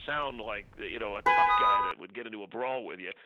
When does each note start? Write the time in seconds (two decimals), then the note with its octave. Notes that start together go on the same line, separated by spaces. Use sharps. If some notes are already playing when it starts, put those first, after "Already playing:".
1.26 B4 G#5
1.49 D#6